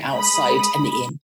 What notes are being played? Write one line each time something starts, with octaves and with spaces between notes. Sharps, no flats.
G#3 B5 D#6